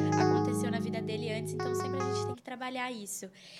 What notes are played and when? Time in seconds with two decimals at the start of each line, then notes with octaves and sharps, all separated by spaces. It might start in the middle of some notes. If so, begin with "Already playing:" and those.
Already playing: G#2 D#3 F#3 G#4
0.12 G#4
0.20 F#4
0.37 F#4
1.59 F#4
1.80 F#4
2.00 G#4